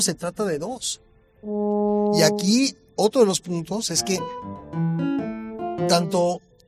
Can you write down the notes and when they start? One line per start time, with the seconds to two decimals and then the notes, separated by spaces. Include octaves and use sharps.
1.44 G#3
3.96 A#2
4.18 B4
4.42 G2
4.56 D2
4.73 E3
4.99 C#4
5.19 A3
5.59 F4
5.78 F3
5.93 G3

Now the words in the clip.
se trata de dos. Y aquí otro de los puntos es que tanto